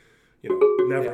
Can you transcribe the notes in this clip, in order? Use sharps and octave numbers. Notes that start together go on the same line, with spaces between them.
F#4
G#4
F#4